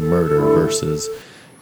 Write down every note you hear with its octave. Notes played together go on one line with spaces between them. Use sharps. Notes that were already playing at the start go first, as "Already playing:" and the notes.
Already playing: A4
G2 D3 A3 E4